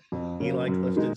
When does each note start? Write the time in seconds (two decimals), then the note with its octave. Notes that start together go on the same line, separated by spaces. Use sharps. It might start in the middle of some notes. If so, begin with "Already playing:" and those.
0.12 F2
0.40 C#3 F#3 A#3 C#4
0.68 F#2
0.96 D#3 G#3 D#4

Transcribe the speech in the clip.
Are. Eli Clifton